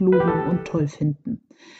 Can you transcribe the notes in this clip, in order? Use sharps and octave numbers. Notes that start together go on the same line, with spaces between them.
B4
G4
A4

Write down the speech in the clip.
loben und toll finden.